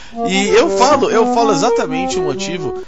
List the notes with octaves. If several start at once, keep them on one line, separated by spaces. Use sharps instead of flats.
A#3
C4
A4
G3
C#4
B3
C#4
A#4
C4
F#4
G3
F#4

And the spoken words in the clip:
E eu falo, eu falo exatamente o motivo.